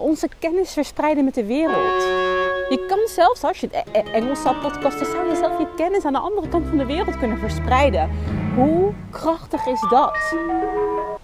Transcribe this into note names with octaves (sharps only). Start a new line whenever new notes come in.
F#4 C#5
G#3
D#5
D#4
D4
F#5
A4
E4
F4
C2 E4
D#2
G#3
G1 G#2 C3 D#3 F#3 A3
A5
A5
D6
D#5
A#6
E4
F#5
G#4
B5
D#5